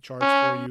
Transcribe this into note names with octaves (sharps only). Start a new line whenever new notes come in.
C#4